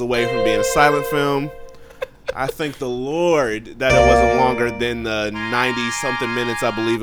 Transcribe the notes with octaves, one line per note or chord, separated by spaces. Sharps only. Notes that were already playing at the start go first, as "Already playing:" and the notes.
A#4 C5 F5
C2 A#2 A#3 D5
G#5 A#5 C6 D6 F6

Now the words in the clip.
away from being a silent film. I thank the Lord that it wasn't longer than the 90 something minutes, I believe